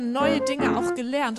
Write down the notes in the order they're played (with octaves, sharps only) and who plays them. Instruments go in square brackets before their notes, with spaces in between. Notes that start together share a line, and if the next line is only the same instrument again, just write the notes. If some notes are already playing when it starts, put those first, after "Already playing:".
[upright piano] F2 C#3 A3 [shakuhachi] C#5
[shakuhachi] C5
[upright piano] F2 C#3 A3 [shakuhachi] F4
[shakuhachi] F4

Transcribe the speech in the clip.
neue Dinge auch gelernt.